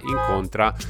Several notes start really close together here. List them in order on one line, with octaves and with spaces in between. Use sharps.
B5 D#6 C5 G#5